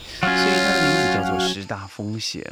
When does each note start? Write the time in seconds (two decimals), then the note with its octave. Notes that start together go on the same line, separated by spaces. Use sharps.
0.23 F#3 C#4 F4 F#4 F5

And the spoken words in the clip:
所以他的名字叫做十大风险。